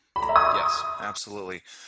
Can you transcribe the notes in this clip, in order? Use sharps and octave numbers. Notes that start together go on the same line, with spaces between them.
B5
A#5
E5
D#6